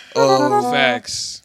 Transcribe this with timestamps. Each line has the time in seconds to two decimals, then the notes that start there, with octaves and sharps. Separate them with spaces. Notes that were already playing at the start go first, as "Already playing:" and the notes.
0.17 A#4
0.28 G4
0.39 D4
0.50 G#4
0.61 B3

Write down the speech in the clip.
Um, facts.